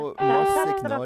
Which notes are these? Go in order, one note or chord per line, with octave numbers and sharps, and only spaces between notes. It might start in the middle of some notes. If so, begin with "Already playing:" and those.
G4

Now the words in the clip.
Og masse takk knall.